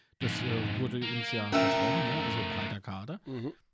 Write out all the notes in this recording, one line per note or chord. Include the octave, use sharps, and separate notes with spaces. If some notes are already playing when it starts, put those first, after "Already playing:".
F2 G#2
A#3
F3 A3 C#4 A#4 E5 G5 A#5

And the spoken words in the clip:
das äh, wurde uns ja versprochen, ne? also breiter Kader, mhm.